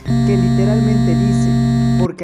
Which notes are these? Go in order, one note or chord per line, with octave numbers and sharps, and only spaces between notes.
A#1 C3 A#3